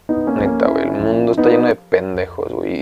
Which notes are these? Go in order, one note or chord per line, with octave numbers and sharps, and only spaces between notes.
B3 D#4
A#3 C#4
A#3 C#4
C#4 E4
B3 D#4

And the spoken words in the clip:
Neta, güey. El mundo está lleno de pendejos, güey.